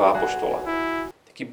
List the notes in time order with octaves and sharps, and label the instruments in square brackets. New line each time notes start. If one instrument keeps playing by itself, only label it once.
[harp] F#4 G#4
[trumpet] E4